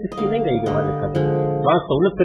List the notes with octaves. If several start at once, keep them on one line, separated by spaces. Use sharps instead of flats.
D#5
D3 G3 A#3 F5
D3 G3 A#3 D#5
D3 F3 G#3